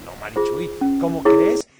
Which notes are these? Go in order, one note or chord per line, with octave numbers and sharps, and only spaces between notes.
F4 G#4 C5
C#4
E4 G#4 C#5